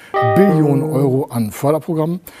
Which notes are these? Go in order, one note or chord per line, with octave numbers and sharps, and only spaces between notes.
G4 D#5
D#3